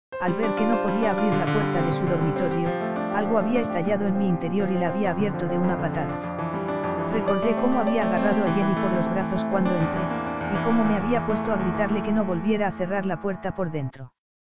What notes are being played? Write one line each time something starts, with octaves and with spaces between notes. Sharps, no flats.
C5
G3
D4
F4
C5
G3
D4
F4
D3
D3
G3
C4
D3
D3
G3
C4
G4
F3
A3
D4
G4
F3
A3
D4
G4
A#2
F3
C4
G4
A#2
F3
C4
C4
F2
D3
F3
C4
F2
D3
F3
D4
F2
E3
G3
D4
F2
E3
G3
D5
A3
C4
G4
D5
A3
C4
G4
E3
E3
A3
C4
E3
E3
A3
C4
D4
E2
E3
A#3
D4
E2
E3
A#3
E2
E2
E3
A3
E2
E2
E3
A3